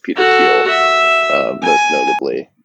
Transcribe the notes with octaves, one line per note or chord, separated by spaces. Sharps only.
F#4 A4
E5
G#5